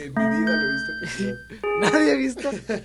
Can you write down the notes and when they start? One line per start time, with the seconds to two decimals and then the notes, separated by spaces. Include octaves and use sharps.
0.17 A3
0.47 G6
1.64 G#4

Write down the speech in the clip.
En, en mi vida lo he visto campeón. Nadie ha visto.